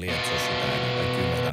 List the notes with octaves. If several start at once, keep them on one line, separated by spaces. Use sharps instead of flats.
B2 F4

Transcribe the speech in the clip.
lietsoa sitä enää. Kaikki ymmärtää,